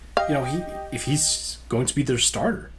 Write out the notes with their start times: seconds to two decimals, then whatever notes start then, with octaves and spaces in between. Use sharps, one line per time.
0.17 G4 D#5 F5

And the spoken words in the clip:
you know, he if he's going to be their starter.